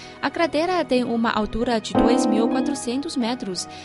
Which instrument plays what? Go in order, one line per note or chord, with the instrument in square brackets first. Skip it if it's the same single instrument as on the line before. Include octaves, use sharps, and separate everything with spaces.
[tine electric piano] B3 D4 E4 [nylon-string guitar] C4